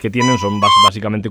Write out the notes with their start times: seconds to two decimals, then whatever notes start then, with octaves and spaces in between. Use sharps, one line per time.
0.20 B5
0.62 C#6
0.67 C6